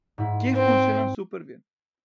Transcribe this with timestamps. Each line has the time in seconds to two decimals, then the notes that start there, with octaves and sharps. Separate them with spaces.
0.18 G#2 E4
0.54 C4